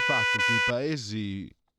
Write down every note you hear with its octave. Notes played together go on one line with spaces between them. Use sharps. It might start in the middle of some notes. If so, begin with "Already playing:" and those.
Already playing: B4
B4